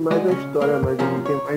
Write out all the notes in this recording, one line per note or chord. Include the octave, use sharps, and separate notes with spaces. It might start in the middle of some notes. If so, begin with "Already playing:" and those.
G#3 F#4 D5 D#5
C#3 C#4
A#3
F#2 C3 F3 A#3 C4 C#4
C#5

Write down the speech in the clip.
mais a história mais aqui tem mais